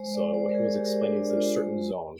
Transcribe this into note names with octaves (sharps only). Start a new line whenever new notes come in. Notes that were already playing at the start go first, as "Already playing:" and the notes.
Already playing: G#3 C5
D5
G#3
C5
G#3 A#4
G#4
G#3 G4
A#4
C5
D4
D5
F4
C5
G#3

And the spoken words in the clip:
So what he was explaining is there's certain zones.